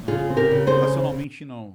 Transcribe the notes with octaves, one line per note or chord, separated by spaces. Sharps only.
C#3 F4 G#4
C4
G4 A#4
C#3
G#4 C5